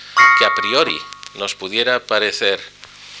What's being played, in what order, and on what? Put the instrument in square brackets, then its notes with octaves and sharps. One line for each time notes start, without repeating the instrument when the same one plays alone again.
[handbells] C#6 D#6 F6 A#6 C7 C#7